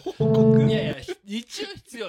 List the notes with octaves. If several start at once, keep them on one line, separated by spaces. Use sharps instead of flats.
C3 D#3 G#3 A3 C4
C3 D#3 G#3 C4